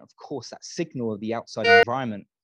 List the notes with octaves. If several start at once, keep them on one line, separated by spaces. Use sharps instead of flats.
D#4 A#4 F5 F#6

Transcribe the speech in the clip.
of course, that signal of the outside environment